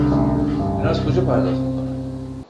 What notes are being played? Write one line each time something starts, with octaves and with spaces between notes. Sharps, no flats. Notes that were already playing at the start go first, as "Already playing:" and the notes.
Already playing: C2 D3
A1
D3
G2
C2
C3
C4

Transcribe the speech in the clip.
بکنن. اینا از کجا پرداخت می‌کنن؟